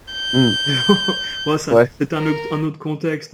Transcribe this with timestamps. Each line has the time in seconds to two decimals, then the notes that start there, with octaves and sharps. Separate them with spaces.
0.13 G6
2.17 A#4